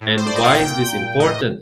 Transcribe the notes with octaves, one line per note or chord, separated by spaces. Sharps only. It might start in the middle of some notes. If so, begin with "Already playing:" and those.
Already playing: A2
C5
D5
D#5
F5
A#2 G5
A2 D#5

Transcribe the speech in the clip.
And why is this important?